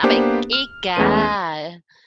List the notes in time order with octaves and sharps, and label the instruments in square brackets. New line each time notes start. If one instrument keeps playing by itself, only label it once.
[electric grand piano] A#3 B3 D4 G4 B4 C5
F6
E2 G#3 A3 C#4 B4 D#7